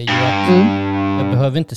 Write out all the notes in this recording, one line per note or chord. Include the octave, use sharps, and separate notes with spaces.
G2